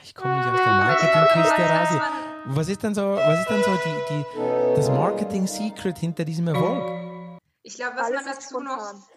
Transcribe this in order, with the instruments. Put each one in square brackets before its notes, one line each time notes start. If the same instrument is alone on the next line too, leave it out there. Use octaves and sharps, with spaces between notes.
[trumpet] F#4
F#4
E5
D#4
[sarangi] E5
B4
[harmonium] B2 E3 B3 C#4 D#4 A4
G3 G#3 A#3 C#4 F4 G#4
G3
D#4 F5
[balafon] F3 F#4 D5 F5 B5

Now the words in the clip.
ich komme nicht aus der Marketingkiste raus. Was, was ist denn so, was ist denn so die, die, das Marketing-Secret hinter diesem Erfolg? Ich glaube, was Alles man dazu noch,